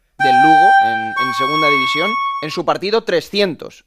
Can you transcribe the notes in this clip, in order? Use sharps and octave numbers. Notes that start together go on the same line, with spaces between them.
G5
C#6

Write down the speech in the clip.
del Lugo en, en segunda división en su partido 300.